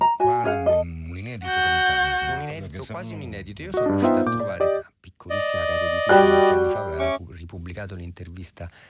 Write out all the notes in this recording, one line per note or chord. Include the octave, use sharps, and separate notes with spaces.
A#5
F#4 G#5
C#4 G#4 F5 F#5
A4 D#5
F#4 G6
F#4 D#5
G2 D4
B3 D#4 F4 C5 E5 G5
A#2 D6 G6
D5
G4 D5 D#5
D5 D#5
G3 F#4 G5 F#6
C#4 E5 C#6 D6